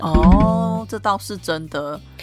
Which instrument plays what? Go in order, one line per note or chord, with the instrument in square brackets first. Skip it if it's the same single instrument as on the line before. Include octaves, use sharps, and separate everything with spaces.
[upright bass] F4
F#3
C#4
F3